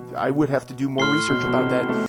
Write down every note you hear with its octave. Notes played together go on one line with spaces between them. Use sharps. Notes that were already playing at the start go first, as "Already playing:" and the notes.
Already playing: B2
A2 C6 F6 C7 G7
B2
B2
C3
A3